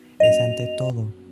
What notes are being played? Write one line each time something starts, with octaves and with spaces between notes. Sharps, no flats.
D#5 F7